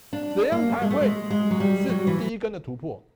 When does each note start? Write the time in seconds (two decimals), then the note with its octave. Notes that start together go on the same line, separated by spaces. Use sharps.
0.13 D4
0.52 A#3
0.72 A3
0.82 G#3
0.91 A3
1.01 G#3
1.30 G#3
1.51 F#3
1.60 G3
1.89 F#3
2.07 E3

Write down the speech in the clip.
怎样才会是第一根的突破？